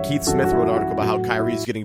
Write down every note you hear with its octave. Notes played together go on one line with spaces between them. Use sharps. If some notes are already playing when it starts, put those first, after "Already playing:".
Already playing: F#2 E3 G3 C#5 E5 F#5
F#2 E3 G3 F#4 A4
F#4
E4
F#4
A2 F#3 F#4
E4